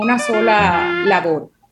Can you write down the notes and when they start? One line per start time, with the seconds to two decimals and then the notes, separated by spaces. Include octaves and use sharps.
0.02 D#6
0.19 D5
0.33 F4
0.59 F2
0.73 F4
1.06 A5